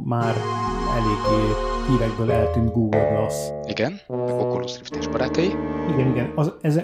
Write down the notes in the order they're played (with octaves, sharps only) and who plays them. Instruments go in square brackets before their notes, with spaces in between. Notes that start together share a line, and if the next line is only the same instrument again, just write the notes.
[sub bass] A2 [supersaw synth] A#3 F#4 G#4 [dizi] C6
[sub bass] D#1
[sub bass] D#1 [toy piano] C5
[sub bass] E2 [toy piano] G#4 D5 F5
[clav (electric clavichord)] D2
[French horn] B2
[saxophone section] D#2 D#3 A3 D4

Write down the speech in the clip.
már eléggé hírekből eltűnt Google Glass. Igen, meg Oculus Rift és barátai. Igen, igen. Az, ez,